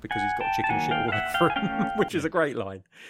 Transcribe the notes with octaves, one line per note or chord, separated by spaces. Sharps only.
F#5 G#5
G5 A5
A5
D#3 F#3 A#3 F#5 G#5
F5 G5
F5
E5 F#5
F5 G5
G#5
E3 A3 C#4 F5 G5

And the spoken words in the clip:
because he's got chicken shit all over him, which is a great line.